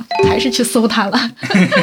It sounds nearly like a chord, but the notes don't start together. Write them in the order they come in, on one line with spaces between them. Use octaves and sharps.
F5 A5 G4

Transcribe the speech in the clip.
还是去搜他了。